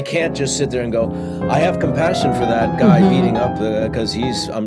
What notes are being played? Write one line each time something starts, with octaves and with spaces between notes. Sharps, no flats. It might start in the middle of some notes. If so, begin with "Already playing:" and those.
Already playing: C#5
D2 C3 F3 G#3 C4
E1 D2 C3
F2 D3 F3 G#3 C4
G1 F2 C#3 F3 C5
D#5
F#1 E2 B2 D5
E5
F5
C2 B2 F#3 B3 D4 F#5
G5
E2 C3 F3 G#5
G5
G5
C2 A#2 G3 B3 D4 F#5
F5
G#5
F2 C3 D#3 G5
E1 D#2 C#3
A#1 G#2 E3 G#5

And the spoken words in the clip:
can't just sit there and go i have compassion for that guy Mhm. beating up the because he's i'm